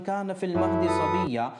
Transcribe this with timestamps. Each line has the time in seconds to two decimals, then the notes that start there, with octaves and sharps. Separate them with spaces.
0.54 F#2 A3 E4
0.86 A4 B4 D#6